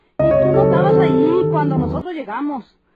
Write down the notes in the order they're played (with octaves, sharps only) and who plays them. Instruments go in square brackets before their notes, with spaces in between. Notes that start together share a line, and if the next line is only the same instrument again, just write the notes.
[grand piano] C#2 D#5
C#5
C3
C#5
F#3 A4
D#3 C5
C3 A4
C3 A4
C3
D#3
F#3
E2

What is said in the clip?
Y tú no estabas allí cuando nosotros llegamos.